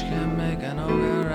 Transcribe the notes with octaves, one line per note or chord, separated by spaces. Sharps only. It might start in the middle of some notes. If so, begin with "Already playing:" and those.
Already playing: F#5
D#4 G#4
A3 D#4 F#4 A4 B5